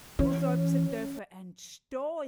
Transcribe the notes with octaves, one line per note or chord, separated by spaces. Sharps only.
E3 C#4